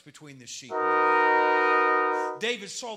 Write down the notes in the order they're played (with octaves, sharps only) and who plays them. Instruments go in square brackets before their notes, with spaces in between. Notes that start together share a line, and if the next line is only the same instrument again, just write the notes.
[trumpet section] D#4 F#4 A#4 B4 D#5